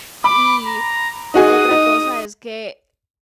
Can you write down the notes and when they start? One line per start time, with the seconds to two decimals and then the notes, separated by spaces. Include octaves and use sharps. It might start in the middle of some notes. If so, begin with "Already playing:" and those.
0.24 B5 D6
0.67 A#5
1.34 D#4 F#4 G#4 D#6
1.71 D#4